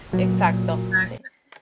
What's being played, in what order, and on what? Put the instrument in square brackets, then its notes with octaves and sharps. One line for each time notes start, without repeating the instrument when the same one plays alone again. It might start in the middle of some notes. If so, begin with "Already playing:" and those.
[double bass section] A#2 [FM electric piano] F#3